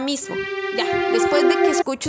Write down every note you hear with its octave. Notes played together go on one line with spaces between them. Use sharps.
G4
F4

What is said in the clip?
mismo. Ya, después de que escucho